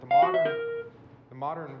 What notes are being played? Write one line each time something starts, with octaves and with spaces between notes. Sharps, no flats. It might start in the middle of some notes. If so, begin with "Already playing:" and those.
F5
F#4
E5
A#4